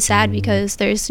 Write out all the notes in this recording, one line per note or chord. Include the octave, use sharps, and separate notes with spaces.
G2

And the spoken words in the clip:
sad because there's